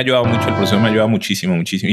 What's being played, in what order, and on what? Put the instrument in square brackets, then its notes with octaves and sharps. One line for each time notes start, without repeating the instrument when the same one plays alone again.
[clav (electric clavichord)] D2 C4 [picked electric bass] G2 [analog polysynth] A#2 G5 [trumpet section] E4